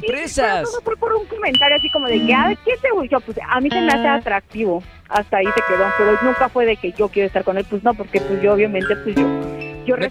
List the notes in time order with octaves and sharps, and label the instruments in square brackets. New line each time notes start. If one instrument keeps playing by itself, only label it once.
[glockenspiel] F#7
[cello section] D2 A#3 D#4
[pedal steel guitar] A#3
[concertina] B4 C#5 E5
[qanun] C#3 G4 D5
[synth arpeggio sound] F6 G6 G#6
[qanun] D3 E4 C5 [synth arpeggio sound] C#4
[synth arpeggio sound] E7